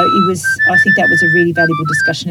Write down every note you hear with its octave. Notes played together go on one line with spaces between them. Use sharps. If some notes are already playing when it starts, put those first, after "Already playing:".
Already playing: E6
G6
A6
A6
A6
A6
G6
D6
E6
A6
G6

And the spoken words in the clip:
it was. I think that was a really valuable discussion